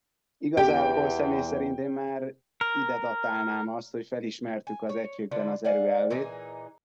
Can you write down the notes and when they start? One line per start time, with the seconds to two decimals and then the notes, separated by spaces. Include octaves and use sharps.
0.57 E2 G4 G5
2.61 A#4
4.67 G#5
4.89 C#5
5.31 D3 D4 F4 B4
5.65 D5 F5 F#5 G#5
6.10 A#2 E3 D#4 G#4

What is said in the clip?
Igazából személy szerint én már ide datálnám azt, hogy felismertük az egységben az erőelvét,